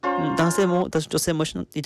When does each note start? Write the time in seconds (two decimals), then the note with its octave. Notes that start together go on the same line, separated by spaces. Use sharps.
0.03 C#4 F4 C5 A#5